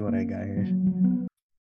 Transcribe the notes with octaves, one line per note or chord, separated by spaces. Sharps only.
A#3
F#3
F#3
B3